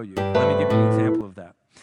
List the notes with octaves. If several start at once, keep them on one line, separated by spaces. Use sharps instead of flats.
G2 G4
F2 A3 B4
A2